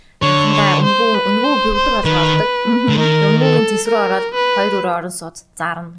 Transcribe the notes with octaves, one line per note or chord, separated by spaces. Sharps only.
D3 C#5
C#5
C5
B4
C5
C5
D#3 B4
D3
D#3 A#4
A4
A#4
B4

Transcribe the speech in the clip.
амхандаа үнгүү үнгүү би өдөр болго ордог. Тэгээ үнгүүгийн цэс рүү ороод хоёр өрөө орон сууц заарна.